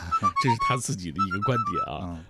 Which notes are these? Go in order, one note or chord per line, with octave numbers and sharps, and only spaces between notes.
E6
D6
C#6
A#5
C#6
E6
F6
E6
E6
D6
E6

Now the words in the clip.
这是他自己的一个观点啊。